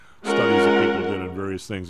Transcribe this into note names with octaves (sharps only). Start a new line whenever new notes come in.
G#3 C#4 F4 A#4 F#5